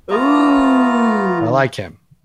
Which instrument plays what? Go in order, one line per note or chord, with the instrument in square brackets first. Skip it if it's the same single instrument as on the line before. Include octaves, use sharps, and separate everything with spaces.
[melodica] A3 B3 F4 A#5